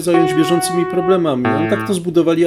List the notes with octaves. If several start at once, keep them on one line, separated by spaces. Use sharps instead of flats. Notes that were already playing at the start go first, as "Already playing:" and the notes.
F#4
A2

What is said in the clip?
zająć bieżącymi problemami. No tak to zbudowali